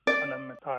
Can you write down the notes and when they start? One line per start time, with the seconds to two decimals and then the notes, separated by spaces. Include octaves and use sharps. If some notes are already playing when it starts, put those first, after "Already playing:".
0.07 D5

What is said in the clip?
annamme